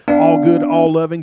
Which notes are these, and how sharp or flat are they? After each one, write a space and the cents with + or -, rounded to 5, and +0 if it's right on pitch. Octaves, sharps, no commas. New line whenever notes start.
B3 +25 D4 +0 F5 -30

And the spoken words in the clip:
all good, all loving.